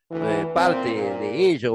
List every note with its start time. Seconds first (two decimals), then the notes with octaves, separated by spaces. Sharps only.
0.11 D2 E3
0.56 A#2 C4
0.95 A#2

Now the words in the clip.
eh, parte de ello.